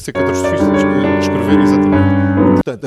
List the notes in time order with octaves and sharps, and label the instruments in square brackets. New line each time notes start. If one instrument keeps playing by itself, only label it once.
[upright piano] F#2 C#5
D5
D3 G3
C#5
F#2 D4
D3 G3
G2 C#4
D3 F#3 B3